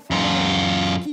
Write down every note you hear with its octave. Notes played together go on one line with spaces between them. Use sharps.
F#2 F4